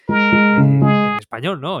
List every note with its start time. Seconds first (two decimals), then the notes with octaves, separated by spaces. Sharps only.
0.09 G#3 A#4
0.32 G#3
0.57 C#3
0.82 G#3 G#4